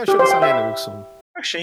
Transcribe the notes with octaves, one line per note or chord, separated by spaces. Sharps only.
G4
C5
G5
E5